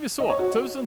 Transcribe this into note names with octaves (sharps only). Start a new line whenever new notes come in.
D#5
C#5
F#4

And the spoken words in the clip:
vi så. Tusen